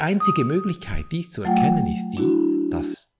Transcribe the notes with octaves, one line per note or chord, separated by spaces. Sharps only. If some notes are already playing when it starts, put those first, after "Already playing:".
D#6
F#3 A3 F4 F#5 G5
D4 E4 F#4